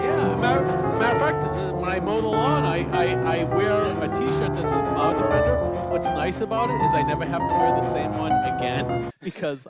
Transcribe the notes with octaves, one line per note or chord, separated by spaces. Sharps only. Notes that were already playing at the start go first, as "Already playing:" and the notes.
Already playing: E2 G4
B2
G2
G1 F4
E2 F#4
F3
A1 G#4
A4
A1 A#4
G1 A4
G1
D#2
D#2
F3
E2
D#3
A#1
D3 A4
D2
C#2
C3
B1 F#4
B2
C#2
B2
G#2 G4
G#2
E2
E3
E3 G4
D2
A#1
A#1
A4
C#3 G#4
F2
D#3 G#4
A4
A#1
C#5
F1 D5
F1
F3
F3
F3 E5
D#2 G5
C3
C3
C3
B5
D2 A#5
C2 A5
C3
E3
C#3
F2 A#5
A5
F3 F#5
B2
B1
G#2
G#2
C3 F#5
E2
B2
C#2
A#2 F5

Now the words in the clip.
Yeah, matter, matter of fact, uh, when I mow the lawn, I, I, I wear a T-shirt that says Cloud Defender. What's nice about it is I never have to wear the same one again because